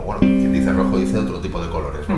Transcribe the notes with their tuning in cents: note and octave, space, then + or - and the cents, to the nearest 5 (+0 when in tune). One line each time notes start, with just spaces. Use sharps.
G3 +0 C4 +0